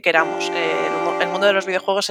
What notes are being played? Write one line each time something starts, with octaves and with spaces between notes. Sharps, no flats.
F3 D4 F4 G4